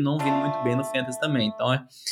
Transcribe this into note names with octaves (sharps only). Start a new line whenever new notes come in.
A3 D4 F4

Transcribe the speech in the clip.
não vindo muito bem no Fantasy também. Então é,